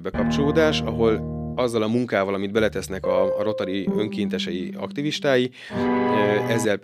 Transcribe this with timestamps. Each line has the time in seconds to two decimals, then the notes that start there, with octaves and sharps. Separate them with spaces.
0.14 D#2 A#2
2.59 D2
3.04 C5
3.87 G3
5.71 G2 B2 G4 G#4 B5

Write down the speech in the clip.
bekapcsolódás, ahol azzal a munkával, amit beletesznek a, a Rotary önkéntesei aktivistái, ezzel